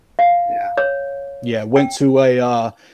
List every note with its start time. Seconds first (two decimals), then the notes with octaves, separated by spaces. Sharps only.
0.19 F5
0.77 C#5
1.76 G5